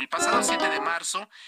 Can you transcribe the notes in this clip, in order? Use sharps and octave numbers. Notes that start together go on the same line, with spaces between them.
D4 F4 G4 E6
G#3 C4 B4 G#5
E4 D5 F#5 B5
D#4 G4
G#4